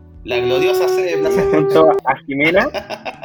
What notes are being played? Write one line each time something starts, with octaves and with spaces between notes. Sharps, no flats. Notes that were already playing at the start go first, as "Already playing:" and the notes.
F#4
G4